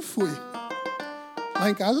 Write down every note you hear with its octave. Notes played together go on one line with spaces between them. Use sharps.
B3
A#3
C5
C5
D4
A#4
G4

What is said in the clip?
foi. Lá em casa